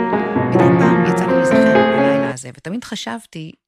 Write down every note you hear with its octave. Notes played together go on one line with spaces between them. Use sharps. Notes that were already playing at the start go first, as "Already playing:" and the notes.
Already playing: F#3 A#3
G#3
B2
F#3
C#3 F3
A#3
F#3
C4
A3 C4
G#4
C#4